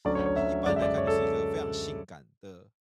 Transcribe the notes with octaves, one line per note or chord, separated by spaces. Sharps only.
D2 D3 F#3 C#4 D5
C#5
C#5
E5
F#2 D3 G#3 D4 D5
E5
D5
C#5
A4